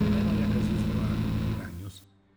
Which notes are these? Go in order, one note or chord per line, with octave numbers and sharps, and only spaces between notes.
D#1 A1 G#3